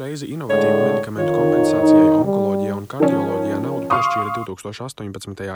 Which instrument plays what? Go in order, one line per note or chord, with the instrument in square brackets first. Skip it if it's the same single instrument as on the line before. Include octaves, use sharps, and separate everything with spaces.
[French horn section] A2 D3 G#3 [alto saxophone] C#5
[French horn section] F2 D#3 [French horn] F4 [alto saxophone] C#5
[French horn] D#4
G3
[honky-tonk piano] D#3 F3 C#4
F5 C6 C#6 D#6